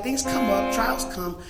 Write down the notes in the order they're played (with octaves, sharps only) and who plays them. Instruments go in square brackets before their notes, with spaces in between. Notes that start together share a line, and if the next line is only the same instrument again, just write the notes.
[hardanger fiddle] G#3 F4 [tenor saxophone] C4